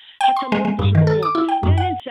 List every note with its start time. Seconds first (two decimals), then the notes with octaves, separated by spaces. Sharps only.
0.21 G5
0.36 C6
0.52 G#3
0.65 G#3
0.79 G2
0.95 D#3
1.07 A4
1.23 D6
1.35 E4
1.49 G5
1.63 F#2
1.78 F#5